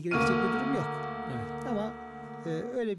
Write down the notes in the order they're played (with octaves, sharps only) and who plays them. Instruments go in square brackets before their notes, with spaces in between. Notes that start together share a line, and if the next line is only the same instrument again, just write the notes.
[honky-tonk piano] D2 A#3 C#6 F6 D#7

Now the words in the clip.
gerektirecek bir durum yok. Evet. Ama e, öyle